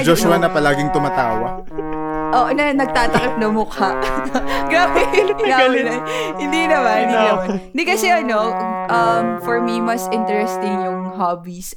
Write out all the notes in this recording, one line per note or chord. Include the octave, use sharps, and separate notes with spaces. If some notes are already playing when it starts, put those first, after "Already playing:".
F#3
F#3
D#3
D#3
C3
C#3
D#3
F#3
A3
F#3
F3
F3
F#3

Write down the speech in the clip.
I Joshua know. na palaging tumatawa. Oo, na nagtatakip na mukha. Grabe, grabe na. Hindi naman, hindi naman. Hindi kasi ano, um, for me, mas interesting yung hobbies